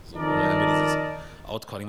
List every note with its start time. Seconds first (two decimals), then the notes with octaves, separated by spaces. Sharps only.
0.16 F2 D#3 A#4 D5 D#5 A5